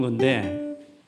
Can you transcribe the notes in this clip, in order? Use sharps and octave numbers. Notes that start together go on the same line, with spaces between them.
G4
C#4
D4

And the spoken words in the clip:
건데